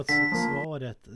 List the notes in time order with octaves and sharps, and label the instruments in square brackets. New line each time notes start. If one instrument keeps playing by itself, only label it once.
[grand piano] D3 [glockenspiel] B6
[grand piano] F3 A#3